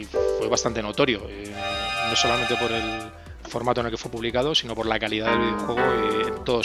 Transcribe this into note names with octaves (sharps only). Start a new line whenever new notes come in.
G4 A4 B4 D5
D5 F5 G5 D#6
G#3 D#4 A#4
D4
G3 B3 F#4 A4